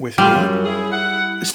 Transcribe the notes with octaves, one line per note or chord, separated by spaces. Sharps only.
G3 F4
F#2
E4 G#4
E4 F#5